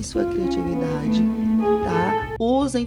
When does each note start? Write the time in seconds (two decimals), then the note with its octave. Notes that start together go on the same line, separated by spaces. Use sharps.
0.14 F4
0.43 C#4
0.73 B3
1.03 A3
1.31 A3
1.61 G#4
1.91 A4